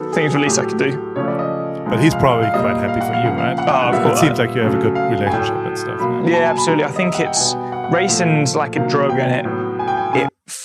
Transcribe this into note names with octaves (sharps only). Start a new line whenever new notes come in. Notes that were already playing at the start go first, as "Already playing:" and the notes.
Already playing: D#3 F#3 B3 A4
G#4
G#4
A2 F#3 A3 G4
C#3 F3 A3 C#5
D5
D#5
C3 F3 G#3
F5
E5
F5
F5
A#2 G3 A#3 D#5
F5
F#5
F5
C#3 F3 A#3 F#5
F5
F#5
F#5
F#5
A#2 G3 B3 E5
C#3 F#3 A3
F5
G#5
A2 F#3 A3 G5
B2 F#3 A#3 B5
A5
G#5
B5
D#3 G3 B3 A#5
D#5
E5
F#5
G5
B2 G3 B3 G#5
G5
F#5
F#5
F5
A#2 F3 A3
C3 D#3 F#3 A#3 F5
G5
A2 F#3 B3
G#5
G5
G#5
C#3 G#5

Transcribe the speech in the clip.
I think it's the least I could do. But he's probably quite happy for you, right? Oh, of course. It seems like you have a good relationship and stuff. Yeah, yeah absolutely. I think it's racing's like a drug, and it it